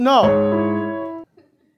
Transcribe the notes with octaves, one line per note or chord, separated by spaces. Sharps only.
G#2 C#5
E4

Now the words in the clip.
know.